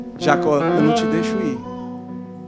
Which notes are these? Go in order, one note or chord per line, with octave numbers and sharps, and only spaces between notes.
F3
E3
F3
A3
A#3
A3